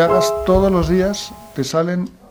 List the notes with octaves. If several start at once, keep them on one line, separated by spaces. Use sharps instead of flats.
G#4 E5 C6 E6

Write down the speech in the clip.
hagas, todos los días te salen